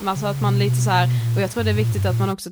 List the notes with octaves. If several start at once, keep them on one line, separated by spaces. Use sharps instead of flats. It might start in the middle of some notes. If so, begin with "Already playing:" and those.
C#3
B2
B2
B2
A#2
G2
A#2
G2
A#2